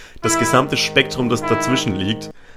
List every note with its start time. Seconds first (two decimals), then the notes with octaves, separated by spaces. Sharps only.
0.23 G#2 D#3 E4
1.43 E4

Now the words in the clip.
das gesamte Spektrum, das dazwischen liegt,